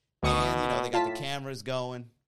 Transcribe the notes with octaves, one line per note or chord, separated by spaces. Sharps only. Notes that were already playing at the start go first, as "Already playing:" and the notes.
D2 B2 C#6 D#6
A2 F4 A5 B6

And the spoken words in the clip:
and you know they got the cameras going.